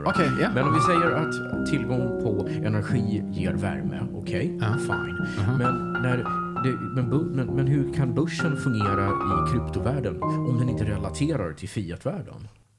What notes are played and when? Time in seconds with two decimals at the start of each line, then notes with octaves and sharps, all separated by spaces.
0.10 F6
0.15 C2 E6
0.60 F#3 C#6
0.74 D6
0.85 D#6
0.96 E6
1.06 B2 F6
1.52 C2
1.98 F#3
2.44 D#3
2.89 G2
3.36 G1
3.81 B1
4.27 F3
4.73 A#2 F6
4.92 F6
5.19 B1
5.64 A#1 E6
5.95 F6
6.10 F3 F6
6.25 D#6
6.56 A#2 E6
7.02 A#1
7.48 C#2
7.93 E3
8.39 C3 F6
8.81 E6
8.85 C#2 D#6
9.08 C#6
9.21 D#6
9.30 D#2 D6
9.77 F#3
10.22 D#3 C6
10.68 D#2